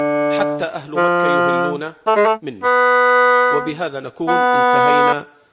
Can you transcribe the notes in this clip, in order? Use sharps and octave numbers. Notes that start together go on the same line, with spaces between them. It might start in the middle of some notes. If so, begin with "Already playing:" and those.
Already playing: D3
F3
A3
G#3
A3
B3
B3